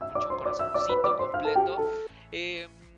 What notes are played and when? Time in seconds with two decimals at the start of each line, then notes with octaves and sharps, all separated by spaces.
0.01 E5 E6
0.15 D5 D6
0.30 C5 C6
0.45 D5 D6
0.59 E5 E6
0.74 D5 D6
0.89 B4 B5
1.04 D5 D6
1.19 C5 C6
1.34 F5 F6
1.45 A4 A5
1.55 G4 G5
1.77 A4 A5